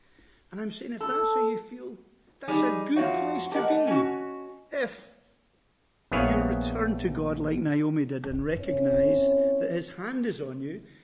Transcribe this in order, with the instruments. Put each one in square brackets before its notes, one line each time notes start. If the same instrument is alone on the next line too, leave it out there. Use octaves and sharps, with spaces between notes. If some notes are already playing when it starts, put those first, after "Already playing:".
[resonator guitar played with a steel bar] A4
G3 D#4 G#4
[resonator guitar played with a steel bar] F2 F4 F#4 [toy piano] D#4 C#5 E5
[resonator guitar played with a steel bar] G4 A#4 F#5 [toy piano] D#5 G#5 A5
[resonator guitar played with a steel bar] A3 [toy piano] D#5 A5
[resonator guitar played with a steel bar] C#4 F#4
[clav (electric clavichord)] A#1 B3 E4 G#4 C#5 F5
[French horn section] C4 C#4 E4 C#5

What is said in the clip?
And I'm saying if that's how you feel, that's a good place to be. If you return to God like Naomi did and recognize that his hand is on you